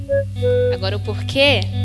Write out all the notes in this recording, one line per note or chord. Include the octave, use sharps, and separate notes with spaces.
C#5
B4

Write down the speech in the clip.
Agora, o porquê,